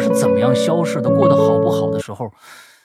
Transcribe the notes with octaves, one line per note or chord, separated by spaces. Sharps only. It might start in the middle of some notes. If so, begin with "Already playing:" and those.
Already playing: B2 A3 C#4 B4 C#5
B4
B4
D5
A2 E3 G#3 C#4 C#5
C#5
A4